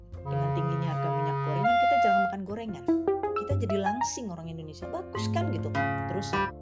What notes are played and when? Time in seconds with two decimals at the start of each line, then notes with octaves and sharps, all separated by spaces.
0.24 C#3
1.64 F5
2.88 E4
3.08 G4
3.23 G#4
3.36 E6
3.50 G2
3.70 E5
3.86 G#5
4.01 A#5
5.15 G#2 A3
5.75 C#3
6.33 G3